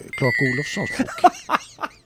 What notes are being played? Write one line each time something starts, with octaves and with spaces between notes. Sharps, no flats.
C7
B6
A#6
A6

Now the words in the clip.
Clark Olofssons bok.